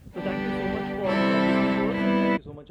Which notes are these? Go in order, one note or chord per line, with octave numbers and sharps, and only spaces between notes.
D3 G3 B3 D4 G4
C3 G3 C4 E4 A4
C3 G3 B3 E4 B4